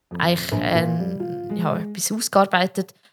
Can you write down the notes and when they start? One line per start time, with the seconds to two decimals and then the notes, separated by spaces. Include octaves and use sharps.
0.11 F2
0.52 A#1
0.74 A#2
1.00 G3
1.20 F4
1.50 G#3